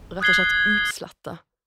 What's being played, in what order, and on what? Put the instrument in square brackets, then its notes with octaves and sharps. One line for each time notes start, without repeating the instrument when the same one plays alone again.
[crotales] D#6 F#6 G#6 C7 G7